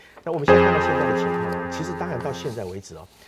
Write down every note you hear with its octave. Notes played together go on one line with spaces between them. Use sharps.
F2 G#4 C5